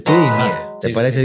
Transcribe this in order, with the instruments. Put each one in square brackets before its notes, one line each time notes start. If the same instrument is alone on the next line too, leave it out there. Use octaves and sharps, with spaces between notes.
[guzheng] F#3 G#3 D#5 [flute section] B4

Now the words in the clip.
tuya y Ajá. mía. ¿Te sí, parece sí.